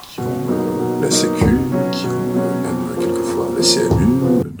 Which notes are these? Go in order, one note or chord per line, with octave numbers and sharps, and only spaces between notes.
B2
F#3 A#3 D#4
B2
F#3 A#3 D#4
B2
F#3 C#4
B2
F#3 C#4
F2
F3 A#3 C#4
F2
F3 A#3 C#4
F2
C#3 F3 B3